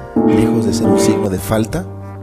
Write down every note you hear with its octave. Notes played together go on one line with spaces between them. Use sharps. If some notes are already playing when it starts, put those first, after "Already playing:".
A#2 A3 D#4
A2 G3 D4